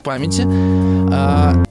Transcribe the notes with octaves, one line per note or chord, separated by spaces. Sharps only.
F#2
F2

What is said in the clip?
памяти. А,